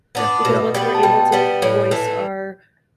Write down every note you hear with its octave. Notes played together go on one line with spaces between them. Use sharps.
B3 D4
B2
G3 B3
A5
B2 G5
G3 B3
A2
E3 A3